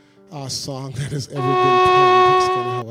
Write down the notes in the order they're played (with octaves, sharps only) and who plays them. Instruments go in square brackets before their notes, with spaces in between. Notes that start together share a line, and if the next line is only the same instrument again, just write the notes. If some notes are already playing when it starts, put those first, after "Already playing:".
[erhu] F#4